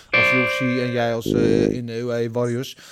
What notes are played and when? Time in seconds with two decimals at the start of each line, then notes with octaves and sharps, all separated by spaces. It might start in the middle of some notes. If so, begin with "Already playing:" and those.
0.14 C5 D5
1.26 G#1